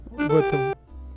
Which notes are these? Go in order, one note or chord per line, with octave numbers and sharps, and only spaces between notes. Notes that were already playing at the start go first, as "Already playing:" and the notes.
D4
A4
G4
G4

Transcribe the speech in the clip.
в этом